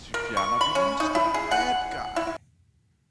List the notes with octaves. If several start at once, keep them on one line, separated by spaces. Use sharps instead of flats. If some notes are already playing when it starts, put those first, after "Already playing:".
A#4
C#6
B5
C#4
D#4
E4
G#4
F#5
E4